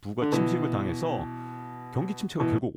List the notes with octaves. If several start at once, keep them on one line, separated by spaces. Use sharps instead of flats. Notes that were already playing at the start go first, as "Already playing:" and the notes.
D3
B2 E3
B2 E3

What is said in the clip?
부가 침식을 당해서 경기 침체가 결국